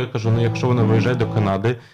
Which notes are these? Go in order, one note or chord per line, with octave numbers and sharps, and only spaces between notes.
F#3
A2 E3
G3 C#4
A2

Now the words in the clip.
Я кажу: ну якщо вона виїжджає до Канади,